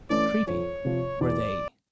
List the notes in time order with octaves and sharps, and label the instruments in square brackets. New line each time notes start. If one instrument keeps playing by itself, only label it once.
[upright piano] E3 A3 C#4 [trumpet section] D5
[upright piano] F2 [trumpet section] C#5
[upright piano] C3 F3
[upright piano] E2 [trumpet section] D5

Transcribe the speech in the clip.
Creepy. Were they